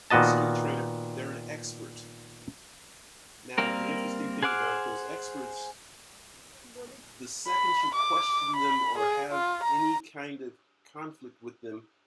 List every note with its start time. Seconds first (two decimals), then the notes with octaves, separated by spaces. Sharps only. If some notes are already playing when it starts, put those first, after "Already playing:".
0.10 A#2 D#3 B3 F#4 D#5 A5
3.57 G3 A#3 C4 A#4
4.43 G#4 C5 F#5 D6 F6
7.47 B5
7.95 D6
8.56 B5
8.98 G#4
9.32 F4
9.63 A#5